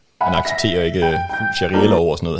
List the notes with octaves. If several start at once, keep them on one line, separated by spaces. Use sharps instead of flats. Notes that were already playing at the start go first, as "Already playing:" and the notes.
E5 F#5 G#5 B5
E5 A#6
G5
G5 G6
G3 A#3 D4 D#4 F4 A4